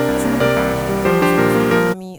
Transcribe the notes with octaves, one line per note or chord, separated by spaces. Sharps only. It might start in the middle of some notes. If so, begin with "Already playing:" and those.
Already playing: C3 D4 A#4 D5
C2
A#3
C3 A#4 D5
C2
C2
G3
F3 G4 C5
D4 G4 C5
A#2 A#4
A#3
F3 A#4